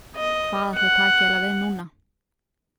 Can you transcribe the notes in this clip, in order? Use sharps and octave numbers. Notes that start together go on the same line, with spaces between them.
D#5
F#5